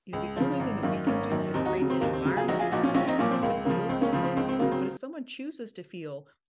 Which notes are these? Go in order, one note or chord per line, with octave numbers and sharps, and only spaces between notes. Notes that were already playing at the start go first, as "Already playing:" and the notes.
C#2
C#3 F3
G#1
F#2 D#3 A#3 C#4
G#1 A#3 C#4
F#2 D#3
D#2 C4 D#4
D#4 F#4
C#3 F#3
C4
D#2 A#3
C4
C#3 F#3
F4 G#4
A#1 D#4 F#4
F4 G#4
A#2 F3 D#4 F#4
C#4 F4
A#1 C#4 F4
C4 D#4
A#2 F3 A#3 C#4
C4
C#2 A#3
C#3 F3 A#3
C#2 C4
A#3 C#4
C#3 F3 C4
C4
C#2 C4
C4
C#3 F#3 A#3
C4